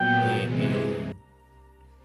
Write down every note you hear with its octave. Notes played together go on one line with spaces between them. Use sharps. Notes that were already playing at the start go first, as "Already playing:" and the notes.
Already playing: A#2 F#3 B3 G5
C3 E3 G#3